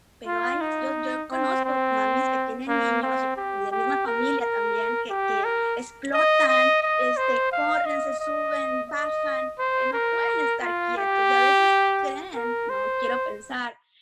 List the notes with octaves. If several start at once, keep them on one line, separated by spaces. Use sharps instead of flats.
F4
D#4
C4
C4
A#3
C4
G4
G4
A#4
A#4
G4
A#4
D#5
D#5
D#5
C5
F5
D#5
D#5
D#5
C5
A#4
F4
G4
A#4
C5